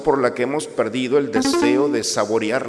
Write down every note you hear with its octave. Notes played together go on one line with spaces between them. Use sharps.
C4
C#4
F4
D4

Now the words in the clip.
por la que hemos perdido el deseo de saborear